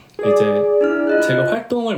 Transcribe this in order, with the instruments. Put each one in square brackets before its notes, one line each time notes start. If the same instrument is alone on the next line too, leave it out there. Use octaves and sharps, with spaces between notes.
[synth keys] G#4 D5
[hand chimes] D4 E4 F6
F4 D#5 F#6